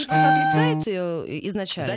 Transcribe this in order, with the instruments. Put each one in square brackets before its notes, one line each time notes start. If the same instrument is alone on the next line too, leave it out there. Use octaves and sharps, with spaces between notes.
[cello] D#3 [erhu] G5
[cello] D#3